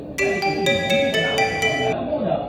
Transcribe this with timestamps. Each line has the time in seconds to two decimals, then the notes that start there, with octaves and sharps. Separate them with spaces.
0.18 G4 B6 D7
0.42 G5
0.66 C#5 B6 D7
0.90 C#5 C#7 E7
1.14 A4 A6 C#7
1.38 G5 B6 D7
1.62 A4 B6 D7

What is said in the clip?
再来决定农地的大小，然后呢，